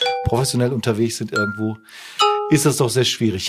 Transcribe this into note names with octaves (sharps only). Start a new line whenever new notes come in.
B4 G5
F6
G#4 G#5 D#6 E6 F#7